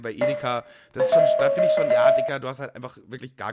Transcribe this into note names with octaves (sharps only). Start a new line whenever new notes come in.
D5
C5
E5
D#5
C#5
D#5
D5
D#5
E5